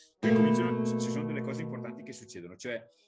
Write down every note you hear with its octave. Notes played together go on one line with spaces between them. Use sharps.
B2 A3 A#3